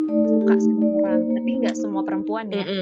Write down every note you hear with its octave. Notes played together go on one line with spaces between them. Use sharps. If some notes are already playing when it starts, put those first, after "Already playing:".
Already playing: D#4
A3 D5
A4
A3
G4
D#4
D#4 D5
A#3 C5
A#3
D#4
D#4